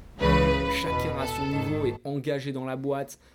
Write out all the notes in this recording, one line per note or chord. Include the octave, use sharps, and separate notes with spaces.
C#2 C#3 E3 B4
E2 B2 B4
A4
G#2 D#3